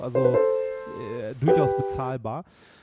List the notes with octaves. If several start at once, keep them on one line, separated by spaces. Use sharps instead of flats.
C5
B4
A4 C5
G4 B4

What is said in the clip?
Also äh, durchaus bezahlbar.